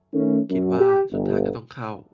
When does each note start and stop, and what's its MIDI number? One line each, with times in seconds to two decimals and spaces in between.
0.13 0.39 51
0.13 0.39 57
0.13 0.39 61
0.50 0.80 42
0.80 1.00 67
1.12 1.51 31